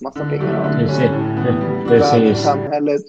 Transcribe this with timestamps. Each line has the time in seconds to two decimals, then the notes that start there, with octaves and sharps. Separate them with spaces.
0.16 D3
0.40 F#3 A3 E4 G4
0.64 D3
0.89 G3 C#4
1.13 A2
1.37 E3 B3
1.61 G3
1.85 D4 F#4
2.09 A2
2.33 G3 D4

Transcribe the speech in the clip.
massa pengar av Precis, samhället.